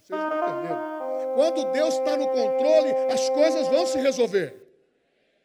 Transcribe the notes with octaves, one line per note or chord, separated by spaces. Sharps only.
D#4
D#4
F4
D#4
C4